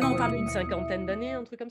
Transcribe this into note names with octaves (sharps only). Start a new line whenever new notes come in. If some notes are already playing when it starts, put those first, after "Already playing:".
D#2 B2 E4 E5 D#6 C#7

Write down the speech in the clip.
non, on parle une cinquantaine d'années, un truc comme